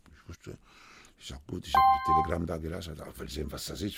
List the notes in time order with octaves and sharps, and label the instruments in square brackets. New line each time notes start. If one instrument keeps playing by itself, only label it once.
[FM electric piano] G5 C6